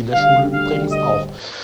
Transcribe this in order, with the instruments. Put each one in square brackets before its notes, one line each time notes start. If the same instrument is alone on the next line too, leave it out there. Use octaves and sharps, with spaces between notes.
[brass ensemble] D2 D3 G3 F5
F5
D#5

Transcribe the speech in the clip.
in der Schule übrigens auch.